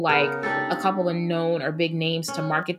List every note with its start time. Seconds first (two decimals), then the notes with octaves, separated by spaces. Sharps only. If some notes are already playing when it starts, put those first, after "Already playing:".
0.09 C#3 B3 A#4
0.43 D4 D#4 G4 A4
2.28 C#4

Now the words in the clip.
like a couple of known or big names to market